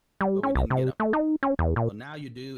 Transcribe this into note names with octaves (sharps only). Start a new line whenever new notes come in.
G3
C#4
C2
C3
A3
D#4
C#4
E2
A#2